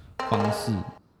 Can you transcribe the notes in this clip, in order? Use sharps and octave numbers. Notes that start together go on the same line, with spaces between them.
C4
A#3
G3
G#3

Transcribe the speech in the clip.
方式、